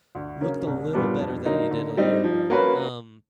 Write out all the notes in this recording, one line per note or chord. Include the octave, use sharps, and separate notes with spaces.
D2
C#3 F#3 A#3
C2
A#2 G3 B3 D4
F2
D3 F#3 A#3 D#4
D3
G3 C4 D#4
F3
A#3 C#4 F#4 B4